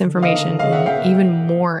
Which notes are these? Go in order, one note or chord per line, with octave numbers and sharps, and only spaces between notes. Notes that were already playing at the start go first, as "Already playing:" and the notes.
D3
D#3
D3 D#5 F5
D#3
D3
C#3 D#5 F5
E5 F#5
F5 G5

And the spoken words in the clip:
information in even more